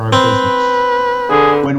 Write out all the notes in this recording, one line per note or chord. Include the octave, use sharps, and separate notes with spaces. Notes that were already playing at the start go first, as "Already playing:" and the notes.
C4 B4
D3 G#4